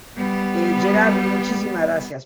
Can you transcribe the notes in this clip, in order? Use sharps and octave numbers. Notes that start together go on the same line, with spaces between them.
G3 B3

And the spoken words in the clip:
Eh, Gerard, muchísimas gracias